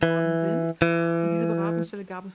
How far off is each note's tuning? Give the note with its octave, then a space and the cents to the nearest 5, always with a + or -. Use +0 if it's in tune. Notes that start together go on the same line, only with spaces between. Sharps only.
E3 +5
E3 +30